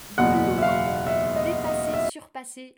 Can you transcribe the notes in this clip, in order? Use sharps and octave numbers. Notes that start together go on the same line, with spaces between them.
F#1 E2 B2 F#3 F#5
E5
F5
E5
D#5
D#5
E5